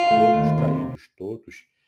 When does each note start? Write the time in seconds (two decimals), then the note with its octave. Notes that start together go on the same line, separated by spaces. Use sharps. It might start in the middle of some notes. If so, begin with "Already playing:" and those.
Already playing: F4
0.11 A3
0.34 D#2
0.58 C3